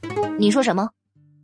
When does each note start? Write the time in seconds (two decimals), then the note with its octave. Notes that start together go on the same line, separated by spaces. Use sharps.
0.03 E4
0.10 F#4
0.16 G#4
0.23 D#4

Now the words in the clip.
你说什么？